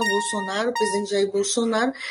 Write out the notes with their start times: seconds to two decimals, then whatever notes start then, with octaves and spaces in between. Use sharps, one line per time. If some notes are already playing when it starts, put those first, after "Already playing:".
0.01 A#5 A#6
0.75 A#5